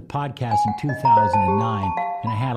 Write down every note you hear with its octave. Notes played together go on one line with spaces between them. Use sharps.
G#5
F#5
D#5
A#5
C5
A5
G4
C#6
A5
F5
B5